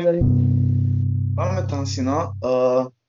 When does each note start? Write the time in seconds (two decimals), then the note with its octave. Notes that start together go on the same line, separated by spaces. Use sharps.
0.21 G2 C3 B3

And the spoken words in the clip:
hej. zažitky? Pamätám si, no. Uh,